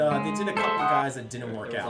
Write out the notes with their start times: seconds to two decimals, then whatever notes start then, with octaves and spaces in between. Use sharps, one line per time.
0.11 G#3
0.57 A4 C5 E5
0.79 F#5 C6 D#6 F#6